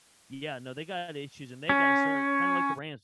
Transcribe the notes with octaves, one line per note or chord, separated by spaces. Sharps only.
C#4